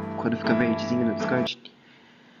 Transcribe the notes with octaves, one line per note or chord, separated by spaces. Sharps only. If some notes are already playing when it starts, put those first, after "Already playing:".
Already playing: G2 E3 A3 E4
G2 E3 A3 E4
G2 E3 A3 E4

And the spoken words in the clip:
Quando fica verdezinho no Discord.